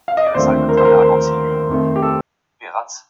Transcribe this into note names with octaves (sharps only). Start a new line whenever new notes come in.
F5
D#5
D5
D#2 D3 F3 A3 C4 C5
A#4
C5
A#4
C5
F2 D#3 A3
G4
A4